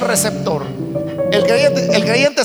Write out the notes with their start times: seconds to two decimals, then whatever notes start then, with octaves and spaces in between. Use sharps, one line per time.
0.01 F#3 D5
0.17 D2
0.32 C#3
0.48 G3
0.64 C3
0.79 E3
0.95 G#1 D5
1.10 G#2
1.18 C#5
1.26 F3
1.37 C5
1.41 A#3 C#5
1.57 C#3
1.73 F3
1.89 A3 D5
2.04 C#3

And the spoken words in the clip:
receptor? El creyente, el creyente